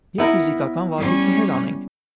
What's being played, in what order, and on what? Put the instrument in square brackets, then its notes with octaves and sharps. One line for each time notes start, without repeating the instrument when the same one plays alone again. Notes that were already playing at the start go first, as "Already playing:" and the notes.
[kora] B3 E4 A#4
[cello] G3 C#4